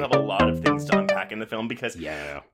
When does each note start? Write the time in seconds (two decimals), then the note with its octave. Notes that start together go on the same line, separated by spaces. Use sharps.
0.12 C#3 D5
0.40 E2 C5
0.66 D3 D5
0.92 G3 D#5
1.09 D5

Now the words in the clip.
have a lot of things to unpack in the film because Yeah.